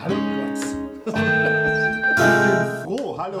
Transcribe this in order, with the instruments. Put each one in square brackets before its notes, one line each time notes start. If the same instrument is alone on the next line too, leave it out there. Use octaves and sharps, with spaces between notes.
[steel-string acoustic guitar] G#3 C#4 D#4
[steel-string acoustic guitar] D#3 A3 [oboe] G5
[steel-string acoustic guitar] C3 [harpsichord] G#3 A3 F4